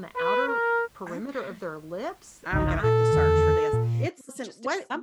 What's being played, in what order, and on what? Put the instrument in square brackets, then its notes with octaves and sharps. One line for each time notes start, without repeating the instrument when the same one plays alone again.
[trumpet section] B4
A#4
[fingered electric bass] G#1 C#2 D3 [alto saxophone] D#4
[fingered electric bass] A#2 [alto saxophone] A4
[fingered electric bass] E2 D3 D#3
A#2